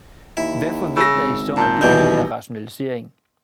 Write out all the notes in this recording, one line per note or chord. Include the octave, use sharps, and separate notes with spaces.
D#2 E4
C#3 E6 A#6
G#1
A#2 A5 G6
D#1 B1 E2 B2 G3 G6